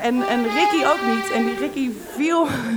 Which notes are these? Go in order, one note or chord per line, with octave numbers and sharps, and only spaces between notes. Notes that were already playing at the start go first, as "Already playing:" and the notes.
G4
G#4
G4